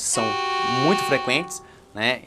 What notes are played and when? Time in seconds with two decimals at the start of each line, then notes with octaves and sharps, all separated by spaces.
0.14 F#4 G4